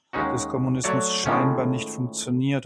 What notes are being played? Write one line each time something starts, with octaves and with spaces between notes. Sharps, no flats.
D#2 G#3 C#4 D#4 F#4
F#3 A3 F#4 C#5 D5
A2 D#3 F3 G#3 A3 C#4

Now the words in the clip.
des Kommunismus scheinbar nicht funktioniert